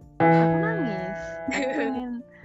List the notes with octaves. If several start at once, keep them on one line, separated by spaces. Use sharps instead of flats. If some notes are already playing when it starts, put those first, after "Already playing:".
E3